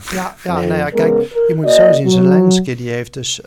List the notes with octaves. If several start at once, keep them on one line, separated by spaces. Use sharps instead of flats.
F2
C#3 G#3 B3 A#4
A#4
A#3 F#4 D5 D#5
F#3